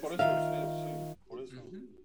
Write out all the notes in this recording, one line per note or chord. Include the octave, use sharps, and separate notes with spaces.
D#3 F4 E5 F5